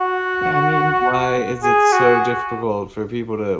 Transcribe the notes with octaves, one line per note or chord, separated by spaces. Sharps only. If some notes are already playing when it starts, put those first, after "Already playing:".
Already playing: F#4
G#4
F#4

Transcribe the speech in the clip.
Yeah, I mean, Why is it so difficult for people to?